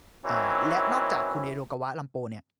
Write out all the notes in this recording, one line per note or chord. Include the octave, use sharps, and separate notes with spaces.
D#3 E3 F#3 C4 C#4 E4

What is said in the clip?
อ่าและนอกจากคุณเอโรกาวะลัมโปเนี่ย